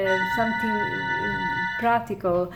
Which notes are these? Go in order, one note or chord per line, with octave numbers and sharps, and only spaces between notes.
A#5 F#6 A6 B6